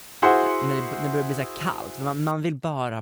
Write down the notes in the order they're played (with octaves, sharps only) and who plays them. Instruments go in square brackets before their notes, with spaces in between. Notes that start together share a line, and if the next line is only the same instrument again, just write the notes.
[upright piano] E4 F#4 G#4 C5 F#5 C6